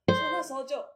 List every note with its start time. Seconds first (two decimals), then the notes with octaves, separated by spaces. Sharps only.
0.08 C5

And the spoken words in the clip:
所以我那时候就